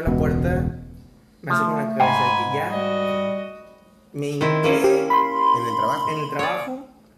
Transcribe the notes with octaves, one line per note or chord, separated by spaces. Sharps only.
E1 C#2 B2 B3
F3 A3 A5
G#2 G5 G#5 B5
G3 F#4 D#5
D#3 C4 E4
A#3 C#4
G4
B5 C6
C#5 D5